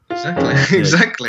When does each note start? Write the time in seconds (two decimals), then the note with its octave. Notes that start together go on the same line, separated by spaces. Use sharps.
0.10 F4
0.36 F2 D#3 G#3 C#4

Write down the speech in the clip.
exactly, Yeah, exactly.